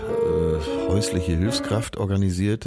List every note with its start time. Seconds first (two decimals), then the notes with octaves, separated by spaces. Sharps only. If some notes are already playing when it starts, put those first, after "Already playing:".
Already playing: A3
0.09 A#3
0.56 A#3
0.67 C#4
0.77 E4
1.45 C#4
1.51 D4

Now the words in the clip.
äh, häusliche Hilfskraft organisiert.